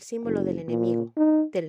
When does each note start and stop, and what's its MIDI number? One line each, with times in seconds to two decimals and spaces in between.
0.25 0.56 30
0.68 1.01 46
1.17 1.44 63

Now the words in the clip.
símbolo del enemigo, del